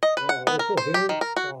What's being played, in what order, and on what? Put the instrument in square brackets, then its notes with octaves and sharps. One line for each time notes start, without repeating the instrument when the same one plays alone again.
[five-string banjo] D#5
B4
F#5
B3
A#4
C5
G4
D#3
A#4
F#4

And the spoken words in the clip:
ocorreu